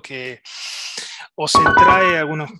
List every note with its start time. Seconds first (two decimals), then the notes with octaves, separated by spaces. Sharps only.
1.55 C#6
1.66 F#6
1.77 B5
1.88 C#6